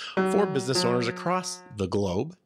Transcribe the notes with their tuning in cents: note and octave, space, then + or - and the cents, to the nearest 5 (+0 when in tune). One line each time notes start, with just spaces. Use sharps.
F#3 +35
F#3 -40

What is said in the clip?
for business owners across the globe.